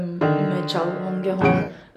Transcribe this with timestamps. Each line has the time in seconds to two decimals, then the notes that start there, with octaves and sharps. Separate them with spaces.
0.21 D3 D#3
1.41 A1 E2 C#3 C#5 F#5 D7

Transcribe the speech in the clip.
մեջալ հոնգե հոն